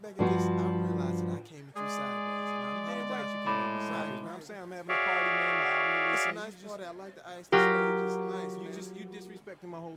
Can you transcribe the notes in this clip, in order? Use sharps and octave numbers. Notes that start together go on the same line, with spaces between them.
G2 F3 F#4
G#3 G#4 D5
A2 B5 D6
F#4 G#4 C#5 D5 E5 F5
F#3 F4 G4 A#4